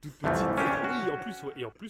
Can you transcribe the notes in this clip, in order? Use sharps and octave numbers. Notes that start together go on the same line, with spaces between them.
C2 F2 E3 F3 A3
C#4 D4 G4
F#4